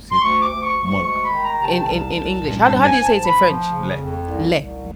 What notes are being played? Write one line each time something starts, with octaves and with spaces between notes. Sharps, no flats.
C6
D2 C#6
D6
D2
C#6
D2
C#6
G#3 C#6
B5
D#3
A#5
C3
A5
C2 A5
C2
A#2
G#2 A5
G#5
G#2
A5
F3
B5
F3
C#3
F2
C2
C2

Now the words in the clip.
say milk. In, in, in English. In how, do- how do you say it in French? Le. Le.